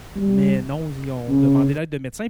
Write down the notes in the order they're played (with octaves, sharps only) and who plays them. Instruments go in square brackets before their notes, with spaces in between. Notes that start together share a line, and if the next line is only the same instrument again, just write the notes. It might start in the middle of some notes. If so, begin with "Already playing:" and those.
[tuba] G3
C#3